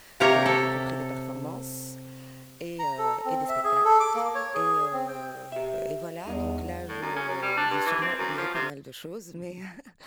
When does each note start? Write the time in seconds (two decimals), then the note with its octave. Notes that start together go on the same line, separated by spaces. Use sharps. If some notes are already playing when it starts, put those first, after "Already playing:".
0.20 C3 A#3 G4 A#4 C#5 A#5
0.46 A4
2.79 A#5
2.98 A4
3.25 C4
3.49 E5
3.64 G#4
3.85 A4
4.00 D6
4.15 A#3
4.35 C#5
4.54 G#4
4.93 C4
5.08 G5
5.52 G4 E5
6.27 E2 G2 D#4
6.89 A2
7.02 F#2
7.16 C#4
7.28 F#2
7.42 G3
7.57 D4
7.71 G2
7.86 E3
8.02 C4
8.18 F#2
8.38 F3
8.55 C3